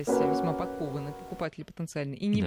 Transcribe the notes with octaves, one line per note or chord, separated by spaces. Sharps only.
A#3 C#4 F#4 B4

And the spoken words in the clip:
весьма подкованы, покупатели потенциальные, и не Да.